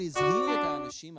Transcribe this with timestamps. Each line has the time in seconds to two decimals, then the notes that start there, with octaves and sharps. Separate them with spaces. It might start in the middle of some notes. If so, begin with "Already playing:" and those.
0.15 F#4 D5
0.47 D4